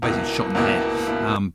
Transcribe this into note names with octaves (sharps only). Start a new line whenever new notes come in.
C#2 B2 A#3 E4
C#2 B2 A#3 E4
B2 A#3 E4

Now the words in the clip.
basically shot in the head, um,